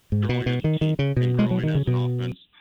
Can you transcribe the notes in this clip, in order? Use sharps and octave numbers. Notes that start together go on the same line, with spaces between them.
G#2
B2
B2
D#3
D#3
C#3
B2
G#3
F#3
D#3
C#3
B2